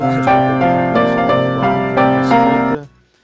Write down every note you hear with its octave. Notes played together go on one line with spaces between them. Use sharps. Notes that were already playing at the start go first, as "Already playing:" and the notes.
Already playing: C3 F5
C3 D5 G5
F3 F5
A#3 D5
F5
C3 D5
G3 F5
C3 D5 G5
A#3 F5 A#5